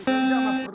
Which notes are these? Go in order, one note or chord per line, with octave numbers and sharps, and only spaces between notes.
C4